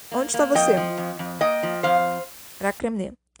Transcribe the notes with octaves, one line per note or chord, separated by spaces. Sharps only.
A#3
A#3
F2 D#5 G5
F3
F2
F2
A#3 D#5 G5
F3
F2 C5 F5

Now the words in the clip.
onde está você? Racremné.